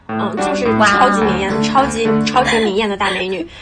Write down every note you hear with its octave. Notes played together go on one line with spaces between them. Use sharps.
A2
G3 D4 F#4
A2
G3 D4 F#4
D2
D3 A3
D2
D3 A3
D2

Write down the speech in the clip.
嗯，就是超级明艳、超级超级明艳的大美女。